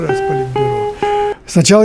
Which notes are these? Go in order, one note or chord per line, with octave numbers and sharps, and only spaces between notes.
G4
G#4
G#4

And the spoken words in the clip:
раз политбюро. Сначала